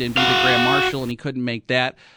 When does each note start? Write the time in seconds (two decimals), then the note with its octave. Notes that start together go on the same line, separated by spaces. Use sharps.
0.17 F#4 F5